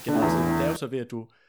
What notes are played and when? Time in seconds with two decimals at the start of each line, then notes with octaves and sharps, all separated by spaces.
0.08 D3
0.15 A2
0.22 E2